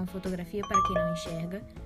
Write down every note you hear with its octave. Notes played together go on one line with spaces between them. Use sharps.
C#6
D6
C#6
D#5